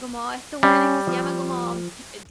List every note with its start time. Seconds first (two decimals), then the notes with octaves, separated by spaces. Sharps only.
0.63 G3 C#4
1.07 F3